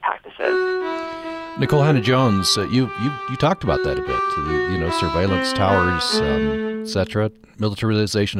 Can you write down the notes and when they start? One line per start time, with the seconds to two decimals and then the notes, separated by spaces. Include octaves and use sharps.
0.41 F#4
0.82 E4
1.22 E4
1.63 F#4
2.03 G4
2.84 G4
3.65 F#4
4.06 G4
4.46 F#4
4.87 E4
5.27 C4
5.68 B3
6.08 A3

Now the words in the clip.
practices. Nikole Hannah-Jones, uh, you you you talked about that a bit. The you know surveillance towers, um, etc. Militarization